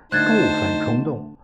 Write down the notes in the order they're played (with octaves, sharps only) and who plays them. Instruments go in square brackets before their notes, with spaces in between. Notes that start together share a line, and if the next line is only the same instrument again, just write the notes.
[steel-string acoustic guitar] D2 [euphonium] D#4 [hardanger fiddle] C5 A5 [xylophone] F#6 G#6 A6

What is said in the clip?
部分冲动，